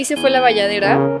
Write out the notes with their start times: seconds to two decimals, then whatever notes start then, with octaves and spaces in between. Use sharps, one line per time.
0.16 E2 G#5 G6
0.84 C#3 C#4 A#4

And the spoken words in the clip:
hice fue La Valladera.